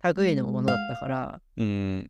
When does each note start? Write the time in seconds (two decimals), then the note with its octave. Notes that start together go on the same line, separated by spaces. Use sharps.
0.16 G#3
0.68 F5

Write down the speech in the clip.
類のものだったから、うん。